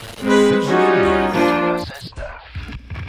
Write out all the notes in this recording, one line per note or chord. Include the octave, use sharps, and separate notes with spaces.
G#3 C4 B4
G3 C#4 D#4 F4 F#4
F3 A#3 D4 F4 C5